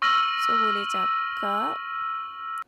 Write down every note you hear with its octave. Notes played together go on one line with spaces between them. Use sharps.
C#6 E6 F6 A#6 D#7 F#7